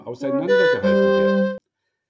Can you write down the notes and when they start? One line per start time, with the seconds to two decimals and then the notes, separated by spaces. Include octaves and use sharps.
0.20 C#4
0.48 B4 A6
0.83 G3 C5